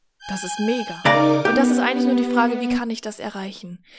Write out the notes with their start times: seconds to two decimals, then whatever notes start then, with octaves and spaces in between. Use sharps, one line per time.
0.18 G#5 G6
1.05 C#3 D#4 A#4 D5 A#5 D6
1.45 B3 G4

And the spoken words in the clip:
Das ist mega. Und das ist eigentlich nur die Frage, wie kann ich das erreichen?